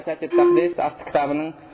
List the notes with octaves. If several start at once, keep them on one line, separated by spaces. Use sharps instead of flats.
F4